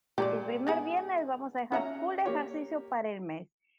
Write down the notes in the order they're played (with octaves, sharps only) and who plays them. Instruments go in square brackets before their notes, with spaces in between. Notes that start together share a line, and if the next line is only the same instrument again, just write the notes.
[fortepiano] A#2 G#3 F4 [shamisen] G4 A#4 D5
[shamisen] G#3 B3 G#4 [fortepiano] D#4
[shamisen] C#3 E5 [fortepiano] C#4 F#5 A#5
[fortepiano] A#3 G4 C#5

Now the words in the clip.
el primer viernes vamos a dejar full ejercicio para el mes.